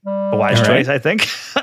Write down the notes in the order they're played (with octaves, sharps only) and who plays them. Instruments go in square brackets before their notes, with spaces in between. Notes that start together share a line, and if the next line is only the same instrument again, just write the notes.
[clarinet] G3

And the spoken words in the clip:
A wise right. choice, I think.